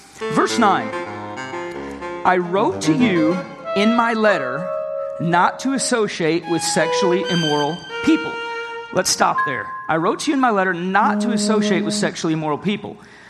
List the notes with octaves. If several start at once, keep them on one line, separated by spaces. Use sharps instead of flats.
A3
A2
C4
F3
G#2
C3
F3
C#2
F3
G#3
D3
G2
D#3
A2
C5
C#4
E5
C#5 D#5 E6
G#5
B4
G6
A#4
C6 G#6
G#3